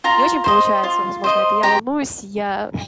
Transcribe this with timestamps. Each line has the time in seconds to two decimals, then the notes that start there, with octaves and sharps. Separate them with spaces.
0.04 F4 A#5
0.44 C5 D#5
0.84 F4
1.24 C5 D#5
1.63 G4 A#5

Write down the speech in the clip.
не очень получается, возможно, это я волнуюсь, я